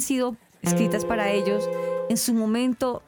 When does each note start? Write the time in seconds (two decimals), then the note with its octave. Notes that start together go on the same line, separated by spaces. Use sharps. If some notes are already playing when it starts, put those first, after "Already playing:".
0.66 F3 G#4 B4 C5